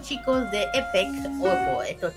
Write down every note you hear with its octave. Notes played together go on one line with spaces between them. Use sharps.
F5
C#4
F#4 F#5